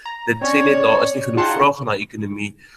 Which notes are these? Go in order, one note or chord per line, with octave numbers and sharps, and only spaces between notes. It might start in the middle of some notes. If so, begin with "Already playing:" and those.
A#5
C4 C#4 C#5 D5
D#4 F4 G#4 F#5 G5 A5 C6